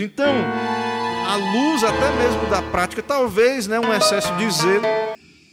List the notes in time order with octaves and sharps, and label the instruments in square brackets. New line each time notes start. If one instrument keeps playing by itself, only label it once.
[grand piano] A2 F#4 [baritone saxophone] A#3
[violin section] G#5 A5 B5
[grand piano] F3
[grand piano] D#1 C5 [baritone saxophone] A2
[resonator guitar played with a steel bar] B3
D#5
F3
A#3
A3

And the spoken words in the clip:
Então, à luz até mesmo da prática, talvez né, um excesso de zelo,